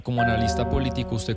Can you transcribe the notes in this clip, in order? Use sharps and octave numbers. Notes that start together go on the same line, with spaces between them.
D#2 F#3 F5 G6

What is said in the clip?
como analista político, ¿usted